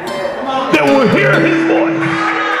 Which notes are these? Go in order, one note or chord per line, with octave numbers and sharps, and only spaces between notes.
G5 C6
A3 G#4 D6
D3
E4 A5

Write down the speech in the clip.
that will hear his voice